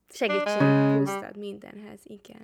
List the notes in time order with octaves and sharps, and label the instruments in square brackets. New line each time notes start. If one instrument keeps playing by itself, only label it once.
[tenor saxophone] D4
G#3
[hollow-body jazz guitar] C#3
[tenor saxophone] G3